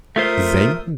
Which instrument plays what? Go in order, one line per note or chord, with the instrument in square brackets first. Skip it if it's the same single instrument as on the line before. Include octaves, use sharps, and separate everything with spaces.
[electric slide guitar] A3 F4 C5 [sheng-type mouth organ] A#4 E5 D#6